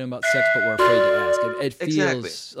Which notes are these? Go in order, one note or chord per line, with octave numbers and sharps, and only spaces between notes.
E5 F#6 C7
F#4 D5 C6 F6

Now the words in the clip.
know about sex, but were afraid to ask. It, it feels Exactly.